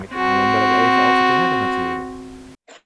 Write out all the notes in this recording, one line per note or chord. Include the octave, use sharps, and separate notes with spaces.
C4 F#4